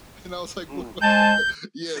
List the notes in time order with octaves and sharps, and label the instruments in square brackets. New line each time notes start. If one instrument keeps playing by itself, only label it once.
[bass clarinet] G#3 [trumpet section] C5 G#5 A5 [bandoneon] G6